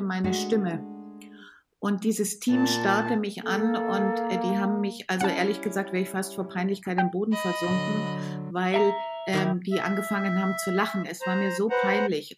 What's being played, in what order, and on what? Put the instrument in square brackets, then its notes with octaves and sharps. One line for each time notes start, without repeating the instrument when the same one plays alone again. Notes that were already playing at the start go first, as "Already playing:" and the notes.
[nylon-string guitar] G#3 A3 D4 F#4
[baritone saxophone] A#2 [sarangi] A5
[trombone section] A#3 [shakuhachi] A4
[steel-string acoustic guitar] G3 C#4 E4 [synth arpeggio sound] F#5 A5
[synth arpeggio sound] G5
[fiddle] D#5 B5
[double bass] D3 F#3
[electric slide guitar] E5 A#5
[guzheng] D#3 E4 G4
[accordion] E5
C5 A#5
[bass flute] B4 [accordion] C5 F#5 A#5